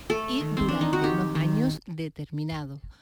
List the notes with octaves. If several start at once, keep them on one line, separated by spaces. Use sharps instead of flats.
A3 A4
D#3
C4
D#3 D4
D#4
F#4
D#3 G4
D#3